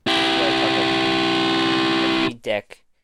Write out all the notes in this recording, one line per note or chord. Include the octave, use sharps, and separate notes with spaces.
E4 G4